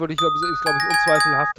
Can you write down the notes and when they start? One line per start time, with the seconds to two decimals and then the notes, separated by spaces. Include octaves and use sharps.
0.18 D#6
0.43 F#6
0.66 G#5 G#6
0.80 A#6
0.91 G#5 G#6
1.08 A#6
1.15 D#6 G#6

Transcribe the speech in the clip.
würde ich glaube, ist glaube ich unzweifelhaft,